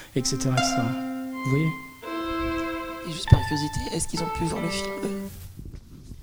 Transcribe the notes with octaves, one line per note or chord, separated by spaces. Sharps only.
C4
F5
C6
E4 C5
A5
A4
G3